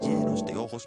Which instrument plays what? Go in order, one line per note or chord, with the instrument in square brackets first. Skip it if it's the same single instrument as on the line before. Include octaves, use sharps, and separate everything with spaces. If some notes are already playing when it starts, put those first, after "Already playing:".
Already playing: [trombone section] G#1 G2 E3 A3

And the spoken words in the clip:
llenos de ojos